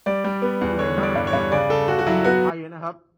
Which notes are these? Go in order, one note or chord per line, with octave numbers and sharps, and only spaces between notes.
G3 D5
G3
B3
E2
D3 C#5
G3
D5
G2
C#5
G2
C#3 D5
C#3 A4
C#3 F#4
F#4
F#3 E4
B3 F#4